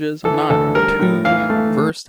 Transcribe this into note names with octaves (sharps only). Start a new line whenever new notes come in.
E3 A4
D2 A4
G3 A#4
A2
E3 F5
A3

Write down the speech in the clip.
is. I'm not too versed